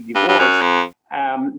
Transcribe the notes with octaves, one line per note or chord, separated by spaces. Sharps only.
G2
G2
F#2
F2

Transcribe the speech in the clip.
divorce, um,